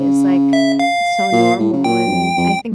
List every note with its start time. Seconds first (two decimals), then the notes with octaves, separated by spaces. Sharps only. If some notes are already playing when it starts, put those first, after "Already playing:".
Already playing: C#3
0.53 E5
0.79 F5
1.32 A#2
1.59 A2
1.73 C#3
1.84 A#2 G5
2.07 G2
2.11 F2
2.37 F2